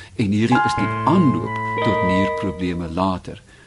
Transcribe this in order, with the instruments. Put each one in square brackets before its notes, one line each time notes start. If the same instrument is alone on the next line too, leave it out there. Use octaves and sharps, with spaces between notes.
[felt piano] G#5 F6 [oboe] C6
[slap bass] A2
[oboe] B5
[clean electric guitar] A#4 D#5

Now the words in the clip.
en hierdie is die aanloop tot nierprobleme later.